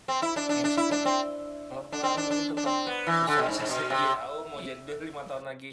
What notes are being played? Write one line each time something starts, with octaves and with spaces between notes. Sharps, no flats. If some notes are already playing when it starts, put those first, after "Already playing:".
C4
E4
D4
D4
D4
E4
D4
C4
D4
C4
D4
D4
D4
C4
B3
E3
D3
B2
G#2
G#2
B2
C3